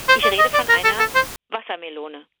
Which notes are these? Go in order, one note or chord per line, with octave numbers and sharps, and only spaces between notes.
C5
D5
D#5
D5
A#4
A4
A4
C5